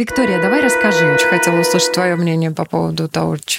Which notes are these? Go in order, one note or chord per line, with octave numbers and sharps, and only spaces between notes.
E3 A#3 D#4 F4 F#4 B4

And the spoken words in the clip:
Виктория, давай расскажи. Хотела услышать твое мнение по поводу того,